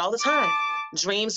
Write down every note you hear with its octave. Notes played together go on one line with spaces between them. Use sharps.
A5 D6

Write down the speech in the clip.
all the time. Dreams